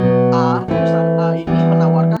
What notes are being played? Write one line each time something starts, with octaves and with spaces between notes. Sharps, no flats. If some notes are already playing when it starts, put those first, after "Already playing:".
Already playing: B2 F#3 B3
E3 A3 C4 E4 B4
E3 G3 B3 D4